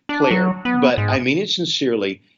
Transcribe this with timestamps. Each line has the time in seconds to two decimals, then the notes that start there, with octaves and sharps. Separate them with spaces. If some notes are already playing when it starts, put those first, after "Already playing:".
0.09 D4
0.31 F#3
0.65 B3
0.98 G#2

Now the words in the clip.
prayer, but I mean it sincerely